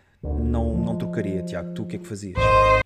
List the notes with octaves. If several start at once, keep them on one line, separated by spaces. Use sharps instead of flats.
D2 D3
F3 G#3
G#1 D3 C5 D#5